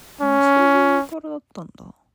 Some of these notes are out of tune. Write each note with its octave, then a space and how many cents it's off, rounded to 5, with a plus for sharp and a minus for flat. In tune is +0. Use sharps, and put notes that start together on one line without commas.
C#4 +10